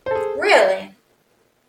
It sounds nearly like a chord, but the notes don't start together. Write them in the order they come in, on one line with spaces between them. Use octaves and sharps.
C5 A4 G#4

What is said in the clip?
Really?